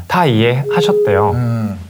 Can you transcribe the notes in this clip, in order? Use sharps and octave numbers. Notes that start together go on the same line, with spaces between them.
G#4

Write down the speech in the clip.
다 이해하셨대요. 음.